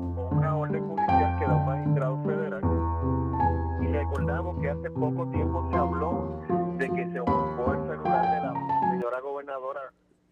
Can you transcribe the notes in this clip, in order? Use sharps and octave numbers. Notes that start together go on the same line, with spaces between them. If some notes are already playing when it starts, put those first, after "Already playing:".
Already playing: F2
D3
G3
G#5
F2 G5
D3
D3
G3
E2
C3
A5
E2 G#5
E2
E3
E3
C3
E2
F3 C6
D#2
F3
F3
D#2 B5
D#2
F3 G5
G#5
G5
C#3
A#5
A5
F#3 G#5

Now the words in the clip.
una orden judicial que da un magistrado federal. Y recordamos que hace poco tiempo se habló de que se ocupó el celular de la señora gobernadora